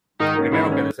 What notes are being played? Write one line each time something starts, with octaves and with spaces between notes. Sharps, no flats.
G#2 D#3 D#4
D#3 A#3 C#4
G#2 E3 E4
D#3 A#3 C#4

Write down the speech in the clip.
primero que